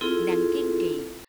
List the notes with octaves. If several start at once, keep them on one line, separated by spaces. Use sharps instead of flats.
C4 E4 F4 G#4 A4